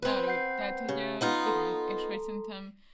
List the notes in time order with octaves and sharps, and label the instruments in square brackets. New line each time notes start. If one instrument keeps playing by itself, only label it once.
[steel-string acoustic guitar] C4 B4
[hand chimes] F#5 G6 C7
[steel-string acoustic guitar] C#3 [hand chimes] C#4 G4
[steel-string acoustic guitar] B3 D#4 F4
[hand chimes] A4 A#5 C6